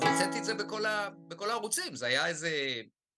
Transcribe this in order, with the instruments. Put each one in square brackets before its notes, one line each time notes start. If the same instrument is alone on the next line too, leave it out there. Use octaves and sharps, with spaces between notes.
[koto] E3 C#4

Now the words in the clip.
והוצאתי את זה בכל, ה... בכל הערוצים, זה היה איזה...